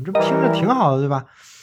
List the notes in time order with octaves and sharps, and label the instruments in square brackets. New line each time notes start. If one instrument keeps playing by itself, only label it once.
[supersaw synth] E3 G3 [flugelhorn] A#4 [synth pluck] D#5